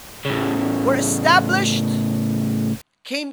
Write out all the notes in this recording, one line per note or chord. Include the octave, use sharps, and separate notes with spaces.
A2 C#3